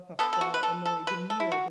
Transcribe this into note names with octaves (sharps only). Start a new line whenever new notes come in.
D3 B3 A4
A4
F#4
B4
A4
A4
B4
A4
E4
F#4